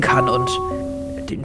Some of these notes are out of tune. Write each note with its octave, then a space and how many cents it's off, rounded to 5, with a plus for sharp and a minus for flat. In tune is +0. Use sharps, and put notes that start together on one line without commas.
F#4 +0 F#5 +40 C#6 +0
C4 +35 D5 -35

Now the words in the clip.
kann und den